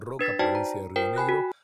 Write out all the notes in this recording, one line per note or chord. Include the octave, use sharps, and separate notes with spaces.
D4 B4 A6 B6
D#4 F#4 C5 D5 G5 A5
A#5
F4 A#4 C5 G5
G5 G#5 B5 F#6
F#4